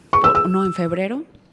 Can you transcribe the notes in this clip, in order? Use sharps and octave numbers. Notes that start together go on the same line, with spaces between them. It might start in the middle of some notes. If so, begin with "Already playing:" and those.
C#6
E6
E6